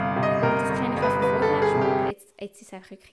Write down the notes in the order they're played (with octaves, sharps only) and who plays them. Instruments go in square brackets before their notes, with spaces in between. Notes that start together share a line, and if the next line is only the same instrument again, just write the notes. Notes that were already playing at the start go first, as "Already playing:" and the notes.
Already playing: [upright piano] G1 C3 F5
C3
D#5
C3 A#4
G1
G1
B4
G1 B4
A4
G1
G#4
C3
G4